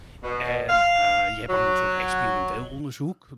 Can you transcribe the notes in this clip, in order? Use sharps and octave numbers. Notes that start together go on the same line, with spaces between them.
B2
F5
F#3